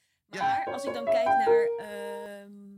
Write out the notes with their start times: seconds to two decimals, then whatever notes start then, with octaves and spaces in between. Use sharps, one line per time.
0.41 G5
0.67 C#5
0.87 C#5
1.07 E5
1.26 G5
1.46 A#4